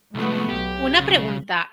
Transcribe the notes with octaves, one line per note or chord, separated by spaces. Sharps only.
C2 F3 G#3 A3 B3
B1 G4
C#3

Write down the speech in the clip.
Una pregunta.